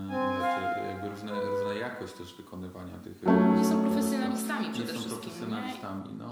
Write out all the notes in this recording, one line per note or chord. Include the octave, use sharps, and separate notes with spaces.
C4 G#5
F5
B4
F#3 A3 C#4